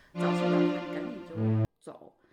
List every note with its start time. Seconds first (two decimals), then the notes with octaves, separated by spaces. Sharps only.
0.13 F3 D4 F4
1.33 A2